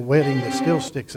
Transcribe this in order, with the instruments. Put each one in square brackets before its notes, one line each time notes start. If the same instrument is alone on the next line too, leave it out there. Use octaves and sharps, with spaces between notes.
[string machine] C4 C#4 [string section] G4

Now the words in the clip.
wedding that still sticks